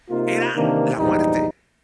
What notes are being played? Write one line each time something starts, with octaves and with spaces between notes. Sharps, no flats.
C3 A#3 D#4 F4
C3 D#3 E3 A#3 D4
A#1 E2 G#2 G3 D#4